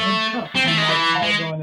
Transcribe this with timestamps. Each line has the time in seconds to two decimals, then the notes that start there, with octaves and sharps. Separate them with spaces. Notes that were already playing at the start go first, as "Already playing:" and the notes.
Already playing: A3
0.56 C4
0.67 A3
0.78 G#3
0.89 E3
1.23 G#3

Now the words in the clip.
and Chuck, whom I've called on